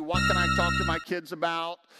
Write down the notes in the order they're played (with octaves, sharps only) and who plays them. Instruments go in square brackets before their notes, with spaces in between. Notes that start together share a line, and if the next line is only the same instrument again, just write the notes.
[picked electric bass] C2 [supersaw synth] E6 F6 A#6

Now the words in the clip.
What can I talk to my kids about?